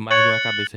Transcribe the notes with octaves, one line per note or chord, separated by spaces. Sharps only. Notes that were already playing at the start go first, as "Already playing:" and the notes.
C#5 F#6 A6 C#7 F#7